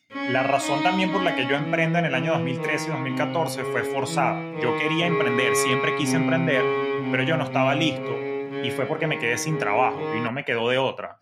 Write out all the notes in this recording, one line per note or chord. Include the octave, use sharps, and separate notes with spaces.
C#4
D#4
C#4
E3
E3
D#3
C3
C#3
E3
D#3
C#3
C3
C#3
C3
C3
C#3
C#3
D#3
C#3
D#3